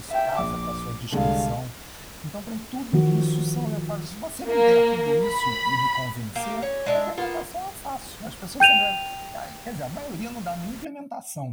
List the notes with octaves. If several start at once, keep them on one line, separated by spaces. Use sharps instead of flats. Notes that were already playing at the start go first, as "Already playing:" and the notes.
E5 G5
A#1 D6
C2 D3 G#3 A4 F5
D#3 F3 F#4
A#3
B5
A#3 G4
C#4
G#3 D4 E5
A#3 B3 F4
G5 G6 D#7 F7